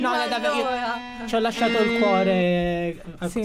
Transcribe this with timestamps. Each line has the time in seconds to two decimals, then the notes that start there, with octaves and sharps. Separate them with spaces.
0.11 B3
1.54 A#3